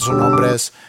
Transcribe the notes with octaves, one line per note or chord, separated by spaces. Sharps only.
D6
D3 G3 C#4 E6
E6
D6